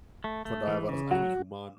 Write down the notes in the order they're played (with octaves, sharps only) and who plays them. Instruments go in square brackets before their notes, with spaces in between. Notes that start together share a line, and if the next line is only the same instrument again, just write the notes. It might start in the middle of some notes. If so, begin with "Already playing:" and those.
[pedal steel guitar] A3
A3
E3
C#3
[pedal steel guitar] F#3 [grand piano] F#4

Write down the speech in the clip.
Von daher war das eigentlich human.